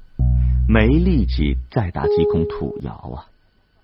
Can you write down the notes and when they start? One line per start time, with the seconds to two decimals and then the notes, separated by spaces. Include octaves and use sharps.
0.19 B1
2.04 G#4